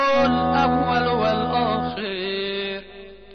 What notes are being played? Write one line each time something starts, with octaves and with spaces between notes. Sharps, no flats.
E2 B3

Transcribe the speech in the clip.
الأول والآخر